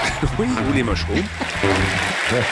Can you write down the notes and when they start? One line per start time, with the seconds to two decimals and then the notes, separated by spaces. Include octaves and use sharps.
0.09 C3
0.25 C3
0.32 B2
0.41 A#2
0.50 G#2
0.57 A2
0.66 G#2
0.73 G2
0.81 F2
0.90 E2
1.55 F2
1.63 G2
1.72 F#2
1.80 G2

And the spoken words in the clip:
oui, ou les mushrooms.